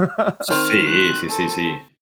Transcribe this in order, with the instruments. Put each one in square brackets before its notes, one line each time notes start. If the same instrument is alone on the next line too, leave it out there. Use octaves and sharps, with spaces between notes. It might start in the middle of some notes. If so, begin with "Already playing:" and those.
[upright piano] D#3 C4 C5 [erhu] F6
[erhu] F#6
A4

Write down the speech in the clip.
Sí, sí, sí, sí.